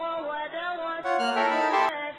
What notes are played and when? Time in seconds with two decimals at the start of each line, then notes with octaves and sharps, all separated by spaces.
1.04 F4 C#5 F#5
1.19 A#3 F6 F#6
1.36 A4 A#4 C#5 E5 G5
1.51 D#4 A5 B5
1.72 G4 A4 G5 A5 C6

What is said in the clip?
ودرسوا ما